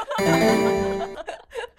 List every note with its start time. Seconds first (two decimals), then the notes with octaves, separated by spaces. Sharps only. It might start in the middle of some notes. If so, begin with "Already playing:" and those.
0.18 G3
0.26 E3
0.34 C4
0.41 A3
0.49 G3